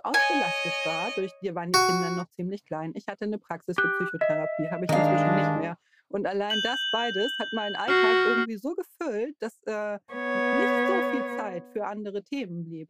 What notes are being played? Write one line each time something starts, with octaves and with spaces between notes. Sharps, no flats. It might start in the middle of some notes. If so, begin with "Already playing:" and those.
C#5 D#5 G#5
F#4
G4 F#6
D#5 E5
G2 D#3 G#3 D4 D#4 F5
G6 F#7
F#4 F6 C7
B3 C#5